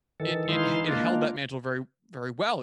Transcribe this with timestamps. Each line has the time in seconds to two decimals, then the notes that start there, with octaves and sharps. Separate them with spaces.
0.20 D#3 E3 A4
0.48 E3 G#3 D#4 E4 F5 C6
0.87 G#3 A#3 D4 F4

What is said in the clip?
it it it held that mantle very very well.